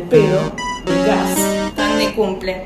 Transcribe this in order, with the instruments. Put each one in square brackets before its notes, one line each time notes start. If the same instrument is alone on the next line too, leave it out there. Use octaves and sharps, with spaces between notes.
[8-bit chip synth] D#3
B5
F#3 C#4
G3 D#4
D4 C5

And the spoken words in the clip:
pedo, de gas. Tan de cumple.